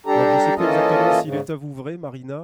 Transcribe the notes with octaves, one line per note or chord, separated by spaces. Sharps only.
G3 D4 G4 A4 A#5
E3 A#3 C#4 F4 A4 D#5
G#2 C#3